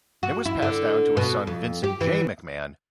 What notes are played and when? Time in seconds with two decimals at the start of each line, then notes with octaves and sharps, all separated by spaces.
0.23 F#4
0.45 E4
0.62 D3
1.17 B2
1.47 F2
1.84 G4
2.01 E3